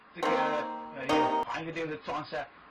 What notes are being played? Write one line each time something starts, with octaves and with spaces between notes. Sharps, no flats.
D#3 A#3 C4
C3 D#3 A#3 D#4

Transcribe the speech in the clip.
这个呃有还有这个装饰。